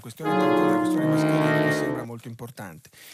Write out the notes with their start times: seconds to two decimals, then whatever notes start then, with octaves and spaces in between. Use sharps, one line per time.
0.24 A#2 D3 F#3 D#4 F4 G#4
0.95 D2 D#3 D#5